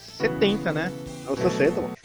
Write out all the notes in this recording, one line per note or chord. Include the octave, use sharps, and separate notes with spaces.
C#3 E3 B3 F#4
B2 F#3 A3